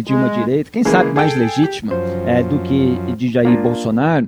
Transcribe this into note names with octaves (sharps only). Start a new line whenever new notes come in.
G#3
C#3 E3 G#3 A#3 G#4
G#4 A4 G5
G4
F#2 F3 C5
A#3 D4 F4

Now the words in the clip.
de uma direita, quem sabe mais legítima é, do que de Jair Bolsonaro,